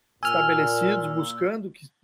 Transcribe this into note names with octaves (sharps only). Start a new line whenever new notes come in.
A#2 G#5 E6 F6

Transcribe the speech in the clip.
estabelecidos, buscando que